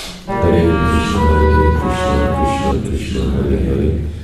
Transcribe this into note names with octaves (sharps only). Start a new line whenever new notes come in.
G3
A#3
B4
F#3
C#4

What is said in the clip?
Hare Krishna, Hare Krishna, Krishna Krishna, Hare Hare,